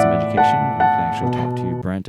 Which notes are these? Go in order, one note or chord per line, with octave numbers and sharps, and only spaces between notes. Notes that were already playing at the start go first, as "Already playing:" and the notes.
Already playing: A2 E3 D5 E5 F#5
F#5 A5
F#5 A5
B2